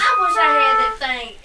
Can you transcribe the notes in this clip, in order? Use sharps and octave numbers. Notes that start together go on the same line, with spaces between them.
D#6
A4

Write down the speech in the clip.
I wish I had that thing.